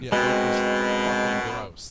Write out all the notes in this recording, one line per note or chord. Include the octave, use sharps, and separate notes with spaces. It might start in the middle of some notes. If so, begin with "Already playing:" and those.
F#2 B2 G#3 C4